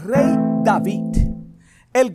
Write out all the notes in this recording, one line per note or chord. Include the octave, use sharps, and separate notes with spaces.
E3 A3 C4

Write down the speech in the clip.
rey David, el